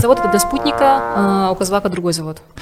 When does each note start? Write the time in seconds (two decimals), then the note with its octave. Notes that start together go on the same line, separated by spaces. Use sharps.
0.13 F4
0.53 A#2